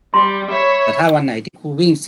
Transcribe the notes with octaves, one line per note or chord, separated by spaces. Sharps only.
G3 C6
C#5 E5 B5